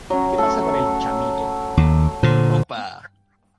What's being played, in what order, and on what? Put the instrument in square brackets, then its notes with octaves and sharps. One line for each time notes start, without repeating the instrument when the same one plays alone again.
[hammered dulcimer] F#3 C#4
A3 F#4 A4
[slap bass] D#2
[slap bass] A#2 D3 [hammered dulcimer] C5